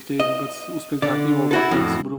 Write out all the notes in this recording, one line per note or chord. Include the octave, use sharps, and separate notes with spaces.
D#5
D3 D5
E4 F#4 A4
F2 A2